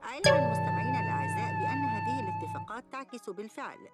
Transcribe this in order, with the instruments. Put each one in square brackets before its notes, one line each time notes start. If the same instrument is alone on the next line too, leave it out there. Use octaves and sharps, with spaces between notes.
[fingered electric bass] G#2 C3 E3 [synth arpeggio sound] C#5 D5 G#6 [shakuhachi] A5